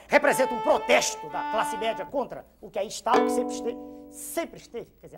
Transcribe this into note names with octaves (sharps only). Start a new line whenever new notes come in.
A4
D4
D3 B3